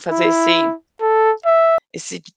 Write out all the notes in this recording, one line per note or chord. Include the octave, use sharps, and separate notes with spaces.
E4
A4
E5